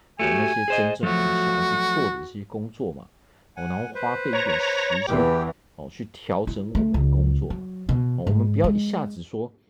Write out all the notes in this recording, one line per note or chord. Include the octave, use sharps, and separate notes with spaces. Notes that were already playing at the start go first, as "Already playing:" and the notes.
A3 F#4 G4 G#5
G#4 C5 D#5
F3 F#3 A3 F#4
F#5 G#5
B4 C5
C#5 A#5
E2 E3 G4 G5
E4
A3
C#2
F#3
B2
G#2
G#3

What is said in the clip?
哦那些真正我们想要去做的这些工作嘛，哦，然后花费一点时间哦去调整我们的工作嘛，哦，我们不要一下子说